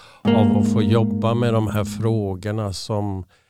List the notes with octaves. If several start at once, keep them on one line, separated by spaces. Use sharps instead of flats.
G#2 A#3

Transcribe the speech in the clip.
av att få jobba med de här frågorna som